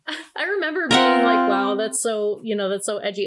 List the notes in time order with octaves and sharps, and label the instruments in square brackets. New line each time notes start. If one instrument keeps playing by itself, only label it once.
[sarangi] C4 [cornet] F4 [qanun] A#4 E5 F#5